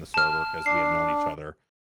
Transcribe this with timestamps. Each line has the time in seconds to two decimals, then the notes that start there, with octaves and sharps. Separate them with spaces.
0.14 A5 F6
0.66 D4 C7